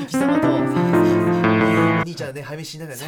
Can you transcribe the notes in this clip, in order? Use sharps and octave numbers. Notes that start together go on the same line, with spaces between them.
C4
C#4
D4
D#4
C3 D4 E4
C3
F3
A2 D#4 F4
A2
F3
A2
A2
E3